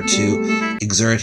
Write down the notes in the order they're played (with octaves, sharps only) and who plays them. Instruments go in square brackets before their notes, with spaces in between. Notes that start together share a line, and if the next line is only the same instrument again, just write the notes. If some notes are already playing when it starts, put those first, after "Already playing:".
Already playing: [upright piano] A3 B3 C4 [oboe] A4
[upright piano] G3
A3
[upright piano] A3 [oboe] A4
[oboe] E4